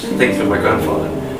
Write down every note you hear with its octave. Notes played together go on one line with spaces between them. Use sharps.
A#3
G2 D#3 G3 C4
D4
F2 D#3 G3 G#4
A#4
D#2 D#3 G3 G#4
G4
C3 G3 G#4